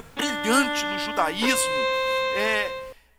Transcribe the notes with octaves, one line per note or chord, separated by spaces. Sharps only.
D4
C5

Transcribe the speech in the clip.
brilhante no judaísmo, é,